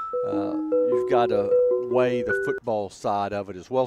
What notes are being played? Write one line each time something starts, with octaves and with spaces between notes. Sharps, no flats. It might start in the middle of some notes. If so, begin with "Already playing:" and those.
Already playing: E6
B4
D#4
D#4
B4
F#4
F#4
B4
B4
F#4
F#4
B4
G4 F#6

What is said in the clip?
Uh, you've got to weigh the football side of it as well.